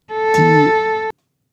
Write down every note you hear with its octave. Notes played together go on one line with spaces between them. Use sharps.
A4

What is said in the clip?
die,